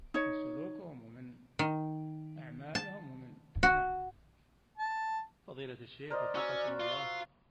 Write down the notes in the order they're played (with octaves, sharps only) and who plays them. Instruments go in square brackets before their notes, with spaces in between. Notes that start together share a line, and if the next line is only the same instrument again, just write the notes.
[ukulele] D#4 C#5
[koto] D#3
A5
F#4
[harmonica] A5
[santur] A#4 C5 D#5 [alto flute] D5
[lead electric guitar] C#4 [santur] F#4 E6
[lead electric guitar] F4